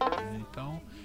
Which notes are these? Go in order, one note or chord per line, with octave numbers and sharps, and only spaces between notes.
C4
E3
F3
A3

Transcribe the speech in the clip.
Né? Então,